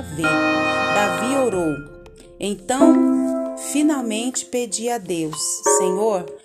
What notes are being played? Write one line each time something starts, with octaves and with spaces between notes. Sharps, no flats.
D#3 C4 D#4 D#5 F6 D#7
C4 E4 E5
C6
E4 F#4 G#4 C#5 D5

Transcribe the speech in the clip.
vê. Davi orou. Então, finalmente pedi a Deus: Senhor,